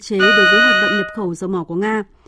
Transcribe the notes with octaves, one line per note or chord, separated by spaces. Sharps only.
D#5 F#6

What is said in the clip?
chế đối với hoạt động nhập khẩu dầu mỏ của Nga.